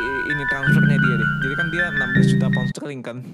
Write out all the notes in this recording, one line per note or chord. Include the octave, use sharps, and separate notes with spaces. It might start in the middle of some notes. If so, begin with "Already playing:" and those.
Already playing: B5 F#6 G6
A6
A6
G6
D3 F3 G#3 F#6
F#6
G6
F#6
F6
F#6
G6
G6
A6
A6
C#3 E3 G3 A#6
A#6